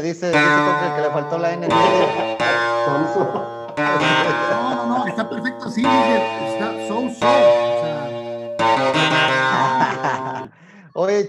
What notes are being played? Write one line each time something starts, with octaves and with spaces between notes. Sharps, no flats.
D3
A2
A#2
D3
C3 D#3
A#2
A2
A#2
A2
C3
C3 D#3
C3 D#3
C3